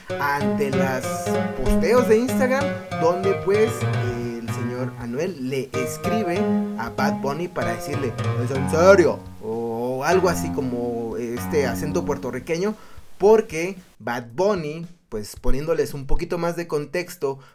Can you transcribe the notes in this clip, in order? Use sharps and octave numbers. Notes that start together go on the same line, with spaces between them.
F#3
G#3
F#3
F3
G#3
F#3
G#3
F#3
G#3
F#3
F3
D#3
D3
B2
A#2
B2
B2
D#3
F3
G#3
G#3
F3
B2
B2
A#2
F#2
F2
F#2